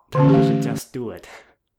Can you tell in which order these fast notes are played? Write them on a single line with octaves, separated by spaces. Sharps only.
D3 C#4 E3 G4 A3